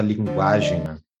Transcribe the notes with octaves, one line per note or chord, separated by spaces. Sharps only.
D3 F3 C5
D#5
D5